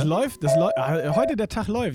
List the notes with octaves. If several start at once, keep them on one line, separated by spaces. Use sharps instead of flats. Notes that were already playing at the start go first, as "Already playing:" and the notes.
F#4
C#5 E5 G#5
F#4
C#5 E5 G#5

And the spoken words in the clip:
Das läuft, das läuft. Ah, heute der Tag läuft.